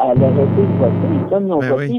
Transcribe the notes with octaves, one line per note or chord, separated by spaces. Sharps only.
G#2 C3 F3 A3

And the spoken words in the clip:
elle aurait été votée. Comme ils ont voté